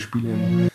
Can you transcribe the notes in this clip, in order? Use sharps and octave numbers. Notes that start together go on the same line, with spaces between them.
A#2 F3 C#5